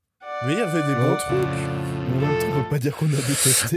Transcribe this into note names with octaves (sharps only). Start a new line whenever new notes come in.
D5 F#5
F2 A2 C#3
C3 A4